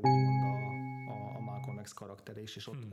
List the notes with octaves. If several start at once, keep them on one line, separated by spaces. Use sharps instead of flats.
C3 G#5 C#7